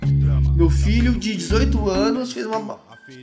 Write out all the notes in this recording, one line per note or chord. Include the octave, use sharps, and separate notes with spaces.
C#2
B3
C#2 A#3
C#4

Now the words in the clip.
Meu filho de 18 anos fez uma